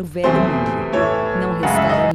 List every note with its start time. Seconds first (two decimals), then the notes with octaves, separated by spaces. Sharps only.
0.24 E2 C3 F#3 A3 C5
0.92 A2 E3 A3 C#5
1.63 F#2 C#3 G#3 F#5
1.76 E5
1.89 D#5